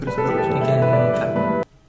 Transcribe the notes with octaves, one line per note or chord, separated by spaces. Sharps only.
G2 B4
A4
E3 G4
A4
G2 A4
E4
E3 E4
B4
G2 D5
E3
G2 B4